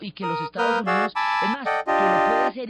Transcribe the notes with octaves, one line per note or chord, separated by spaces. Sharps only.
A#4 D#6
A#3 A#4 B4 D#6 F6 G6
F#4 G#4 D5 F5 E6
G#5 A5 B5 D6 E6
A4 D5 D#5 F#5 G5
D4 F4 G4 D#5